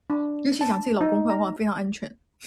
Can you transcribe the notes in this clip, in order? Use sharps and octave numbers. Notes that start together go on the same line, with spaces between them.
D4
A5
D#4
A#5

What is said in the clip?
尤其讲自己老公坏话非常安全。